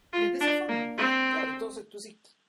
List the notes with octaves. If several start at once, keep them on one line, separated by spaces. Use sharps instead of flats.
F4
D4
A#3
C4